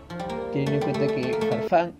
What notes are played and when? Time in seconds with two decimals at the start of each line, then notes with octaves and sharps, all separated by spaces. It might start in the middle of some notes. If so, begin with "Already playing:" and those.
0.10 F3
0.19 G3
0.29 A#3
0.66 A3
0.81 G3
0.94 A3
1.08 A3
1.23 A3
1.33 A#3
1.41 A3
1.51 A3